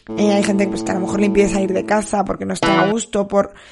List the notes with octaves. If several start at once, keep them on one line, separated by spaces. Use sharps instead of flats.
A2
E3